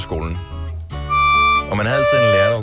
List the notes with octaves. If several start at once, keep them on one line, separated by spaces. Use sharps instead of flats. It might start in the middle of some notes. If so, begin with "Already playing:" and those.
D6
D5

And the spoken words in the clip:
skolen. Og man havde altid en lærer, der var